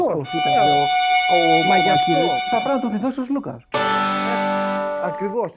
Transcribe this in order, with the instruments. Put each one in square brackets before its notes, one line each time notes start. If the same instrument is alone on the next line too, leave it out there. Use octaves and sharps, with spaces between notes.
[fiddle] F#5 D6
[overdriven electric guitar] G3 B3 [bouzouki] D4 [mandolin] A4